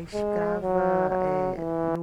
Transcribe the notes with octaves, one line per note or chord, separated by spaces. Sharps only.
G#3
F#3
F#3
E3